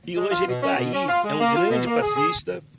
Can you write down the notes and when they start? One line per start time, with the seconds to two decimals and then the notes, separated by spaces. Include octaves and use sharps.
0.17 G#3
0.31 F4
0.48 B2
0.63 C#4
0.77 B2
0.93 C#4
1.09 F4
1.24 G#3
1.40 A#3
1.55 F4
1.70 B2
1.86 A#3
2.01 G#4
2.16 G#4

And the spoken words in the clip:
E hoje ele está aí, é um grande passista.